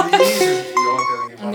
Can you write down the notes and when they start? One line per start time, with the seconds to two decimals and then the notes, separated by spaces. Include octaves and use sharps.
0.20 C5
0.41 F#4
0.77 C6
0.99 C#6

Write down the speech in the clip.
niin, siis, joo, tietenkin varmaan.